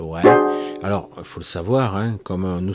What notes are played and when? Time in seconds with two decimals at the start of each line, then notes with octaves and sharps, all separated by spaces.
0.24 D4 F#4 G#4 C5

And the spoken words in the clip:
ouais. Alors, il faut le savoir, hein, comme nous